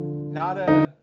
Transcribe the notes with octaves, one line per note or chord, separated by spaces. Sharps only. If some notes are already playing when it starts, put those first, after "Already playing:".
Already playing: D3 F3
D3 F3 D#4